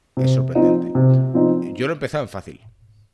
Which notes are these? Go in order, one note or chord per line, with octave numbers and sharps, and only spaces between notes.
C3
F3 C4 D#4
C3
F3 C4 D#4